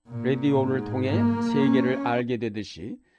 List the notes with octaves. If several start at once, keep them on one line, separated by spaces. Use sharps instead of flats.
A#2
G#2
A#3
C#4